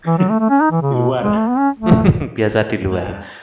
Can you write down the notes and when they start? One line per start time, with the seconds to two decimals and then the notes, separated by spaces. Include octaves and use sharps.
0.06 E3
0.18 F#3
0.29 A3
0.40 A3
0.50 C#4
0.60 D#4
0.71 E3
0.82 C#3
0.93 B2
1.22 G#3
1.36 A3
1.48 B3
1.58 C#4
1.79 A3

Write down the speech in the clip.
di luar. Biasa di luar.